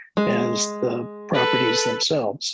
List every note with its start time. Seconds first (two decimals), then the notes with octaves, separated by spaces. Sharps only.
0.17 G#3
1.34 A4 B4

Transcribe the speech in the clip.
as the properties themselves.